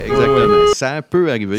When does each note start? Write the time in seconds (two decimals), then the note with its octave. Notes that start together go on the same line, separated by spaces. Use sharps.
0.09 G#4
0.48 G#4